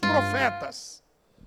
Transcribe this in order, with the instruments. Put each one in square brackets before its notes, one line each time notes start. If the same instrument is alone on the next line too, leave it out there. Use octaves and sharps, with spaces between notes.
[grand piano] G2 [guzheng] F4